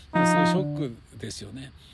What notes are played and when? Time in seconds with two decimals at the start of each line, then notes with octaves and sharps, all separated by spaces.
0.15 F3 D#4
0.36 F3
0.58 D3